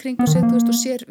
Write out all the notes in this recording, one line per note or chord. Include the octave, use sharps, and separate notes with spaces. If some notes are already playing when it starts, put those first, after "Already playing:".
B3
D#3
F3
A#3